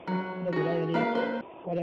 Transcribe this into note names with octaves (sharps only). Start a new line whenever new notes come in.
F#3
F#4 G#4
A#3 B4 F5
B4 C5